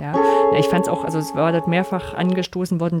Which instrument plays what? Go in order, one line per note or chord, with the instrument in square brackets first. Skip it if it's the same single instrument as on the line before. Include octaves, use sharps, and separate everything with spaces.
[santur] C#4 G#4 A4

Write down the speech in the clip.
Ja, Na, ich fand es auch, also es war dort mehrfach angestoßen worden.